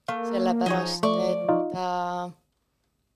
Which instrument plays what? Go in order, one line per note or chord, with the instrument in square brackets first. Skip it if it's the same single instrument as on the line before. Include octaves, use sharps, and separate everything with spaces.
[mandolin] A3 [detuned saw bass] A#3 [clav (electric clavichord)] F5
[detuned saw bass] F3 [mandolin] D#4 G#4 C#5
[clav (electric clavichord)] A3 [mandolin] D5 C#6
[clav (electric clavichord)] D#4 F4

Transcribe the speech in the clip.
sellepärast et äh,